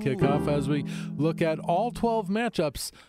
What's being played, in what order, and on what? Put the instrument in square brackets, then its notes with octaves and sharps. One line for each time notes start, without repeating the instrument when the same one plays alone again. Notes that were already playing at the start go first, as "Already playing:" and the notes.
[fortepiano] C#3 G4 [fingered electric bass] E3 G#3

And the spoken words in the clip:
to Kickoff as we look at all 12 matchups